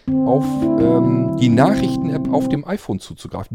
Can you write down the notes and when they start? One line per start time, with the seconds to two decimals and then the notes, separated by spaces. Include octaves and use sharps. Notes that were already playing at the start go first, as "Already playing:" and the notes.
0.08 D3 C4
0.31 D3
0.44 D4
0.57 A3
0.62 E4
0.80 F#3 E4
1.05 D3
1.28 D3
1.52 G3 C4
1.77 B2
2.02 B2
2.25 G3 C4